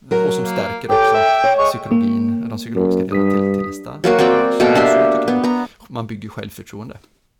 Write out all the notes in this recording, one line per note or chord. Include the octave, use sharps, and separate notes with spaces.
F#3 A#4
A#3
G4 A4 C#5 G5
E5
C#5
G#3 C#6
A#3
F#2
G2 D#6 B6
F#3 A#3 F#4 A#4
C4 F#4 D5 G5
B2 A#3 A4 G5
D4 G4 E5 C6
B3
B3 A#5